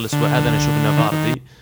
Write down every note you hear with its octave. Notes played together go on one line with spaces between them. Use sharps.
D3
D#3
D#3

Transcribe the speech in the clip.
الأسبوع هذا أنا أشوف إنه فاردي